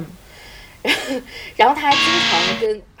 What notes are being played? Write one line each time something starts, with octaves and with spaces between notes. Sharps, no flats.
A#3 C#5